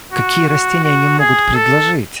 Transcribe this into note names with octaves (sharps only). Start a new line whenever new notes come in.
F#4
F#4
F#4
G#4
A4